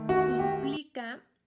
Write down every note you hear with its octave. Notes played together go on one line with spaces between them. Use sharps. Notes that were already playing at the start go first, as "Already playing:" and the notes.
Already playing: D#3 A3
F#4
G4